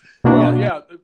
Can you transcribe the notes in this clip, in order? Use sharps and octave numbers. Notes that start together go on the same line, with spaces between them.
B2 A#3 D4 F#4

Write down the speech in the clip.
Yeah. Well, yeah.